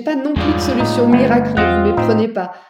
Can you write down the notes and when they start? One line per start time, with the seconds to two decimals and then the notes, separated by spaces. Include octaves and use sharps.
0.36 E2 G2 G#3 F4 D5
0.80 A2 B3 D#4
1.12 G1 A3 B3
1.57 E2 C4 F4 D#5 F#5
1.97 A2 C4 D#4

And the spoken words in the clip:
pas non plus de solution miracle, ne vous méprenez pas.